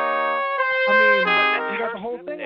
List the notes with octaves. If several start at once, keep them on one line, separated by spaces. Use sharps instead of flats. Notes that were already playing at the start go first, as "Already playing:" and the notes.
Already playing: A#3 D#4 G4 C#5
C5
C4 D#4 G4 G#4
A#4